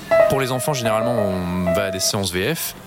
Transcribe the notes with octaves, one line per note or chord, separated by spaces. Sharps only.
E5
D#5
E5
D5
D#5
E5